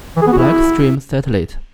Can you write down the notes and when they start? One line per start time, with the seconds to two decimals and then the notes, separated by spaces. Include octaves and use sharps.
0.16 E3
0.22 G#4
0.27 B3
0.32 F#4
0.38 E4